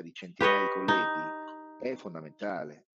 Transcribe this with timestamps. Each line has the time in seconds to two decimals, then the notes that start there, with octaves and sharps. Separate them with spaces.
0.41 G4 B4 C#5 D#5
0.88 D#4